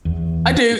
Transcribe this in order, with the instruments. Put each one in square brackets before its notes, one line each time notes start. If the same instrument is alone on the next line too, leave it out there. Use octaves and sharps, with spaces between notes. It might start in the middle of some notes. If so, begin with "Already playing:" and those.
[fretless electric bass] E2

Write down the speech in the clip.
I do.